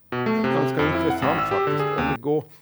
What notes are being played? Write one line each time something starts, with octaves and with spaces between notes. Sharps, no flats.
B2
A3
C3
F2
E4
F#5
G#1
E6
G4
D3
G#4
D#2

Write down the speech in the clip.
ganska intressant faktiskt. Om vi går